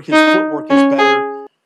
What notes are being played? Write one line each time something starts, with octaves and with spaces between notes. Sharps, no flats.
D#4
C#4
G#4